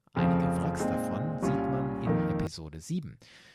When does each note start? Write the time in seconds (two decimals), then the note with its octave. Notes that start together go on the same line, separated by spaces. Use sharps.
0.16 F1 F2 C#3 F3 C4
0.79 A#2 G#3 C4 D#4
1.42 C2 A#2 G3 C#4 F4
2.05 F2 D#3 A#3